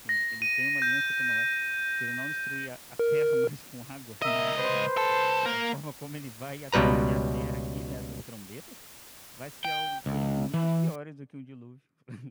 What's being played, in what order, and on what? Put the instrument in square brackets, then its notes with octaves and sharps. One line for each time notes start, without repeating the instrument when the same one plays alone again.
[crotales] A#6
D#7
G6
[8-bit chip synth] A#4
[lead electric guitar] C#2 D#5 [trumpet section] A#4 E5
[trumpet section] B4 C5
[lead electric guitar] C2 A4
A#3
[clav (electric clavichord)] C#2 B2 G3 B4 A#5
[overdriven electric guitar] G5
C#2
E3